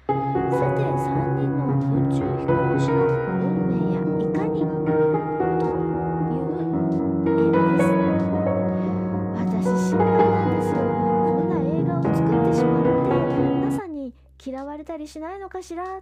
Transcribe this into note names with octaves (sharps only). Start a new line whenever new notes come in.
C#3 G#4
C#2 F#4
B4
C#3 C#5
C#2
C#2
C#3
C#3
C#2
C#2
C#2 B4
C#3
A#4
C#3
F#3
E2
D#3
D#3
D#3
D#3
D#3 A#4
D#3 G#4
E2 F#4
E2
E2
D#3
E3
F#2
F#2
E3 A#4
F#2 B4
F#2 C#5
G#2 D#5
G#2 D#5
C#5
F#3
G#2
G#2
F#3
F#3 B4
G#2 A#4
G#4
A#4
G#2 G#4
D#3 B3
D#3 A#3
F#3 A#3
E3 A#3
E2
C#3
E2 G#3
E2 A#3
E3 B3
C#2 B3
C#2 C#4
C#2 B3